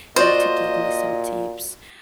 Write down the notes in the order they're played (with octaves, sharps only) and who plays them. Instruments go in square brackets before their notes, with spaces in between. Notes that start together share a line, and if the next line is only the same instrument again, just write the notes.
[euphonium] A#2 [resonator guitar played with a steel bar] F4 F#4 D5 [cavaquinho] C5 [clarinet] D#5